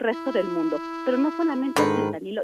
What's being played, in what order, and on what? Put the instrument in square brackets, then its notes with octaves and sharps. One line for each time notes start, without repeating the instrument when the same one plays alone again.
[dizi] E4
[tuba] G#2 [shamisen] D3 [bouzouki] D#3 B4